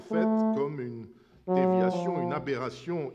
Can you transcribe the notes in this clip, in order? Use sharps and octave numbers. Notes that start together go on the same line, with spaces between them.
A3
F#3
F3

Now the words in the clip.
fait comme une déviation, une aberration